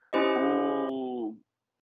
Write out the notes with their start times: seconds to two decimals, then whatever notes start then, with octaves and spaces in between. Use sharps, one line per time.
0.13 C#4 E4 G4 C5 D#5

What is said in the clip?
o